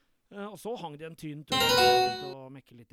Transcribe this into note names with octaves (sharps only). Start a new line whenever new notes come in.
C4
A#4
B4
F#4